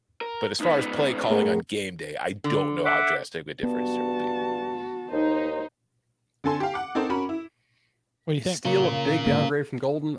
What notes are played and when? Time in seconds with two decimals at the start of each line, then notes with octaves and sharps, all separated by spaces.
0.21 A#4
0.60 C#2 B3 D#4
1.30 A2 G#4 A#4 F#5
2.44 D3
2.85 E5 F#5 D6
3.63 G2 B3 F#4 A5
5.11 D#2 D#4 C5
6.44 D3 C4 A4 G#5 C6
6.60 G4 F5
6.74 F#5 D6
6.95 C4 D#4 A4 A#4 C5
7.10 C#4 F#4 A#4 B5
7.29 E4
8.65 C#3 F4 A#4
9.26 G#2 D3 A#3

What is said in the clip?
But as far as play calling on game day, I don't know how drastic a difference there will be. What do you think? Steele a big downgrade from Golding?